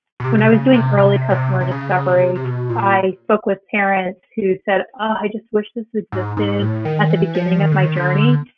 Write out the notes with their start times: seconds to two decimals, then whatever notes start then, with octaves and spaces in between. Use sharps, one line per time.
0.20 B2
0.24 C3
0.38 C3
0.49 C#3
0.74 C3
0.98 C3
1.30 B2
1.35 C3
1.61 C3
1.71 C#3
2.08 C3
2.36 C3
2.45 B2
2.69 A#2
6.12 G#2
6.37 G#2
6.61 A2
6.85 D#3
7.10 E3
7.35 F3
7.59 D#3
7.72 D3
7.83 D#3
7.96 D3